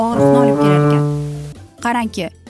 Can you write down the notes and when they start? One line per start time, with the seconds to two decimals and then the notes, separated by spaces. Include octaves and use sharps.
0.14 C#3
0.57 D3